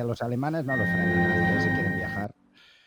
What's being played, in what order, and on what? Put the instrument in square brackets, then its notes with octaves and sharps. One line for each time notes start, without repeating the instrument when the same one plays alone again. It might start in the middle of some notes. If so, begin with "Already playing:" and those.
[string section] G#1 F2 G5 [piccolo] A#6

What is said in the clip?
a los alemanes no los frena nadie, ¿eh? si quieren viajar.